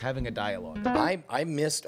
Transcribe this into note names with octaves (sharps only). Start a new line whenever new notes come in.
A#3
G#3
B3
D#4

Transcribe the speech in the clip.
having a dialogue about. I I missed.